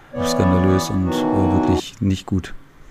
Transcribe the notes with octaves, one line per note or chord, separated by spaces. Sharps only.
E3 B3 C#5 D5
B2 D#3 E3 F#3 F#4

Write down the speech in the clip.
skandalös und äh, wirklich nicht gut.